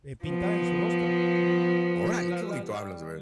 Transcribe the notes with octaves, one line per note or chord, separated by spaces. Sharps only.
F3 B3